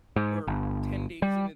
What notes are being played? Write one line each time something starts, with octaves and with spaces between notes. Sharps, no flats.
G#2
G1
G3